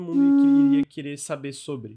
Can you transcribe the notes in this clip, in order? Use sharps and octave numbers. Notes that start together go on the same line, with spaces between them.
C#4